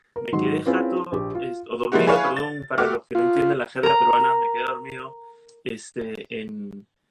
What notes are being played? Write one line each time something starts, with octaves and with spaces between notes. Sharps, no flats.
A#4
G#2 D#3 F#3 C6
C4 C#4 E4 F4 G#4 B4
A#1 G4
F4
F3 G3 G#3 A#3 E4 F#4
E4 G#4 B4 C#5 F5
A6
A3 F#4 G4 D6 F6
F4
A#4 A#5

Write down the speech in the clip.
me quedé jato, o dormido, perdón, para los que no entienden la jerga peruana, me quedé dormido este, en,